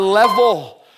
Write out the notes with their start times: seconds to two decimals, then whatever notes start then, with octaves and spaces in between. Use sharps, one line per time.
0.24 C6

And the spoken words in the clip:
level